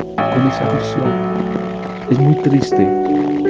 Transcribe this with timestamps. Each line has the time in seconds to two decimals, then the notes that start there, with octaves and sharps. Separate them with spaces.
0.18 A1
0.61 A2
1.05 F#3